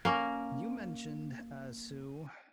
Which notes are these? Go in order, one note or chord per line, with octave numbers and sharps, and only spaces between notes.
A#3 C#4 A#4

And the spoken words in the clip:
You mentioned, uh, Sue,